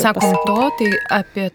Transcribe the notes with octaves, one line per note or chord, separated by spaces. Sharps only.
A#4 D#5 G5 G#5
B5
B5
A#5
A#6
G#6
G6